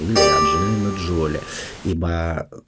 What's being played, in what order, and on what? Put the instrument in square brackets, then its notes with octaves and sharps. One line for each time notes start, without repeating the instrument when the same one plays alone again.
[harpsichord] G4 D5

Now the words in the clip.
или Анджелины Джоли, ибо